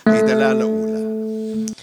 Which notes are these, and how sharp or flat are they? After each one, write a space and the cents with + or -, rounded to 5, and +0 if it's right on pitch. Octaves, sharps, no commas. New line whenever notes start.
A3 -10